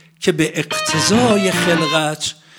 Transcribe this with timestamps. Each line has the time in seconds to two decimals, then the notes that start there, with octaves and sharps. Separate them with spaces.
0.72 D#5
0.89 D#4 C5
1.13 B1 A#2
1.31 E5
1.53 F3 D4
1.78 C5